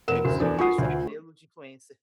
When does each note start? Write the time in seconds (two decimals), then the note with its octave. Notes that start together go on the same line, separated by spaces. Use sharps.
0.08 F1 A#4 F#5 E7
0.25 F#1 D2 F#4
0.40 E2 D4 A4
0.59 D4 F4 F#5 C#6 D#6
0.78 D2